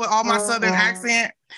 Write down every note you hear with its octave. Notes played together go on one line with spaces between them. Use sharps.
G#3
F#3